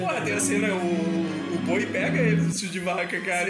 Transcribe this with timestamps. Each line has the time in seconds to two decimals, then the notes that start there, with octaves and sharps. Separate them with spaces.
0.19 G#2 F#3 C#4 F#4
0.63 E4 G#4
1.06 G#2 F#3 C#4 F#4
1.50 B3 E4
1.94 E2 E3 G#3 C#4